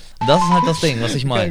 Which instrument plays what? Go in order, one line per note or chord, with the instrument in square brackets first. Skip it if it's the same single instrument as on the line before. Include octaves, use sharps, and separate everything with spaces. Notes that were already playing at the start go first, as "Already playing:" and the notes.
[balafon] A5
A5
C6
B5